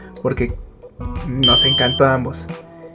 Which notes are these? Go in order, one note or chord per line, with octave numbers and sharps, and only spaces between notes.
G7